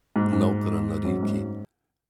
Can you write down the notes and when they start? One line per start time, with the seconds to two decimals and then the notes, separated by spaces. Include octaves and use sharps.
0.16 G#2
0.33 G#2
1.04 F#2
1.23 G#2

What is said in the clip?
nágranna ríki